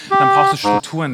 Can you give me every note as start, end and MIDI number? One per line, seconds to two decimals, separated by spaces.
0.11 0.51 67
0.64 0.77 44